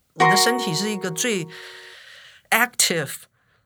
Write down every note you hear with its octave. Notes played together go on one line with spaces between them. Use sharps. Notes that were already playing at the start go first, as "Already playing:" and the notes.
F#4 A#4 C6